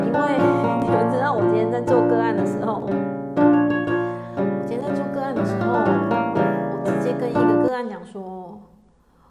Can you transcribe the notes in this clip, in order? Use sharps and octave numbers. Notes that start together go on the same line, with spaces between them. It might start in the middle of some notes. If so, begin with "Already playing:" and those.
Already playing: C#3 E3 G3
D4
A#2 F3 C#4
A#3
A#2 F3 C#4
A#2 F3
A#2 F3 D4
C#3 G3
C#3 G3
A#2 F3 D4
C#5
C#5
A#2 F3 C#5
C#3 G3
C#3 G3
A2 E3 G3
G4
F4
D4
A2 E3 G3 C#4
A#3
C#3 E3 G3 A#3
C#3 E3 G3
A#2 F3 D4